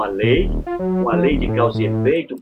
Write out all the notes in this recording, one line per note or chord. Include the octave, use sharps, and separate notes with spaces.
A#2
D#1
F4
F#3
F3
E1
A2
A2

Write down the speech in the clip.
a lei, com a lei de causa e efeito,